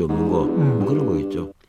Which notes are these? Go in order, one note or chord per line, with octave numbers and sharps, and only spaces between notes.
G#2
G2
E2
G2
G2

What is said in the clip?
없는 거뭐 음. 그런 거겠죠.